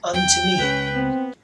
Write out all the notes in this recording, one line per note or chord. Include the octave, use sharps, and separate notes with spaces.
E2 G5
C#2 C#4 B4
B3 C4